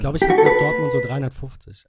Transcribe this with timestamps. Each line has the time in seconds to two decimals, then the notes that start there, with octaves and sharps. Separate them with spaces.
0.22 G4
0.30 F#4
0.38 A4
0.46 B4